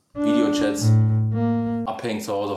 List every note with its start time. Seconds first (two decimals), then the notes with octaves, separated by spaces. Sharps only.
0.17 D4
0.78 A2
1.33 A#3